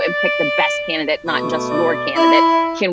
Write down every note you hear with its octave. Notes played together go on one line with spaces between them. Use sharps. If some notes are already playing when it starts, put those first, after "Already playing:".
Already playing: D5
B2 A3
D5
E4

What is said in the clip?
and pick the best candidate not just your candidate. Can